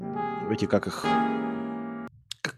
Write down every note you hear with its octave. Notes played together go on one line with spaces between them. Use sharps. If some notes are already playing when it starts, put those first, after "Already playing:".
Already playing: C3 G3 A#3
G#4
G#2 E3 A#3 C#4 G4 G#4